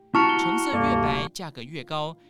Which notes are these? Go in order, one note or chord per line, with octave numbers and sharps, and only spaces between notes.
E4 F#4 G4 A5 A#5 C#6 F6 C#7
G7
D2 G2 C3 A#3 A4 D5